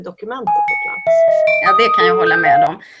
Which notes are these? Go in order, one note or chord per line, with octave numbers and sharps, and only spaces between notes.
G#5
C#7
E5
D#5
D7
D#6
A4
G6
F5